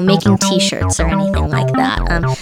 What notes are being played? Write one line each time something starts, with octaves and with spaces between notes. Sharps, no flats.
E3
A2
G3
F#2
B1
G3
D#2
C3
C4
F1
C3